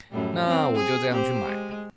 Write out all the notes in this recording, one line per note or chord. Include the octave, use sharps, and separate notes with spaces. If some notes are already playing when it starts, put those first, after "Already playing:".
F#2 A2 G3
C4 C#4
G#4
C4 G4 C5
G#3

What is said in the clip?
那我就这样去买。